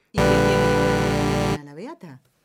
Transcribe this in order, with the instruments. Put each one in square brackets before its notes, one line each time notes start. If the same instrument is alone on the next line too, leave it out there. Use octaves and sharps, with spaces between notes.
[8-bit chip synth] A#1 D3 G3 [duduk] B4